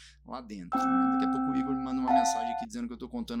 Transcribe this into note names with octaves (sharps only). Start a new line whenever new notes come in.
C4 G5 E6
F5 F#5 A5